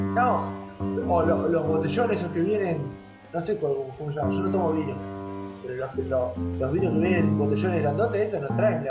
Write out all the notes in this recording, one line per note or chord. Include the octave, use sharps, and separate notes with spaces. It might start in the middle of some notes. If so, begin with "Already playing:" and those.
Already playing: G2
G2
F2
G2
G2
G2
F2
F2
A#2
G#2
G2
G#2
A#2